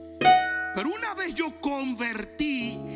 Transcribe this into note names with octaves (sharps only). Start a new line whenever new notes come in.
D#5 F#5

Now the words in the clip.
Pero una vez yo convertí